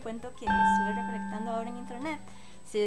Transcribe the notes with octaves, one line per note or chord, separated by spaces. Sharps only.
G3 A5 G6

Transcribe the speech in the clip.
cuento que estuve recolectando ahora en internet. Se